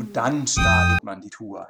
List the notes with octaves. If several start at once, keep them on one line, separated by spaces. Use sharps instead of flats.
F2 G5 D#6